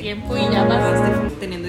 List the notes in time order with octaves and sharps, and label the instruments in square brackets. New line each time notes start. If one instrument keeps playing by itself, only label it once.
[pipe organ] A#2 G#3 C#4